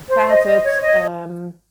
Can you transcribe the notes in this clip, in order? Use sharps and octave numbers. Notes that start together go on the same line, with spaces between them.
C5
D#5
D#5
C#5
D#5